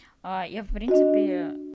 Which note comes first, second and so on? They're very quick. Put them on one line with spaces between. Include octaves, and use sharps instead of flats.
F#4 D#5 D4